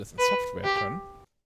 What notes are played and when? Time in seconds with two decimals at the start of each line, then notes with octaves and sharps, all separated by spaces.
0.18 B4
0.64 G4